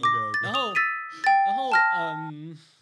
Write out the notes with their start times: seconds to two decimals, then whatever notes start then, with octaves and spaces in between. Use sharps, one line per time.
0.03 D6 A#6
0.34 A6
0.54 D#6 F7
0.75 E6 A6 B6 D#7
1.24 G5 A6
1.72 A5 F6 A#6